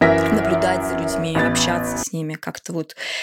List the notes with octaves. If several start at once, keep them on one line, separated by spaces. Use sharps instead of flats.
F#2 E3 A#4 E5 A#6 B6
A1 B3 A6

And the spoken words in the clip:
наблюдать за людьми, общаться с ними, как-то вот